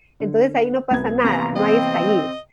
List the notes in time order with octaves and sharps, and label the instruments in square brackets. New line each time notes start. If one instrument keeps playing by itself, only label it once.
[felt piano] D3
C2 B3 G#6
[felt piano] C3 [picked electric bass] E3 A#3 B3 [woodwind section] A#5
[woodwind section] C4 [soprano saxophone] D#5